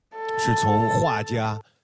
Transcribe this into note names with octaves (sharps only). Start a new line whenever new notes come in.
A4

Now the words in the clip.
是从画家